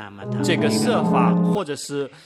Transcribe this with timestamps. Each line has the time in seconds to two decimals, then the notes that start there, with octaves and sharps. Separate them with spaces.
0.22 B2 G#3
0.39 D4
0.58 A2
0.75 A2 D3
0.93 G#3
1.02 F3
1.11 D4
1.29 G#3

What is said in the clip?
这个设法或者是